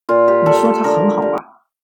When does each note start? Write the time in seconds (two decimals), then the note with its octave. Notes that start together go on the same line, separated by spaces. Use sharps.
0.09 A#2 F4
0.28 G4
0.46 G3 A4
0.65 A4
0.84 D3 A#4
1.22 G3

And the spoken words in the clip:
你说他很好吗？